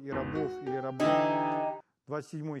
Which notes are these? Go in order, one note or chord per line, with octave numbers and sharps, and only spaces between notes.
G#1 E2
F#4
G4
D3 E3 D#4 E4 G4